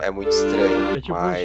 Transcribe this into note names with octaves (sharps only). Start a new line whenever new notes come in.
G3 D4 F4 A4
A#4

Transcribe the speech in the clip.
é muito estranho. É tipo como se mas...